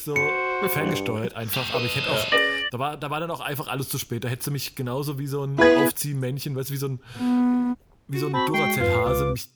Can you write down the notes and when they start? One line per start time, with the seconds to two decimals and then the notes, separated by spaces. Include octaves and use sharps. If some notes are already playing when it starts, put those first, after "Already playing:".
0.16 F#4 C5 C#7
0.76 G2
1.54 A3 G4
1.74 A4 B4 D#5
2.32 C#4 G#4 B4 D5 A#6 F#7
5.58 B3 E4 G#4 B4 G#6
7.18 B3
8.15 F4 F#4
8.34 C4 F#4 A5 B5
8.54 G#3 G5 C7
8.80 F2 G#2 F4 B4
9.05 C#2 F4 D6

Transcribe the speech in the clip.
so ferngesteuert einfach, aber ich hätte auch, Ja. da war, da war dann auch einfach alles zu spät. Da hättest du mich genauso wie so ein Aufziehmännchen, weißt du, wie so ein, wie so ein Duracell-Hase, mich,